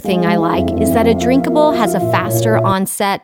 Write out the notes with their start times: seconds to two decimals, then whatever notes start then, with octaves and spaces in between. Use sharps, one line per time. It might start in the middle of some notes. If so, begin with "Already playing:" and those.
0.04 G#3 F5
0.20 G#3
0.29 F5
0.37 E3
0.53 F2 E5
0.70 F2
0.77 E5
0.86 F2
1.02 F3 F5
1.19 A#3 E5
1.35 A#3 F5
1.52 F4 E5
1.68 F3
1.77 F5
1.85 F4
2.01 A#2 E5
2.17 A#2
2.25 C#5
2.34 A#2
2.50 A#2 E5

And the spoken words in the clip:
thing I like is that a drinkable has a faster onset